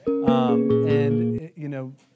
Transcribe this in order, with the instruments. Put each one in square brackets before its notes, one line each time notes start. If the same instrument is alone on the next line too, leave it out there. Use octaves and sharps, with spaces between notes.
[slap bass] C#4 [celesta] A#4
[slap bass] A#3 [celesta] B4
[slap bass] C#4 [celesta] G#4
[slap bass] A#2 [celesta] G#4
[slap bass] A#2 [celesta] G#4
[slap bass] A#3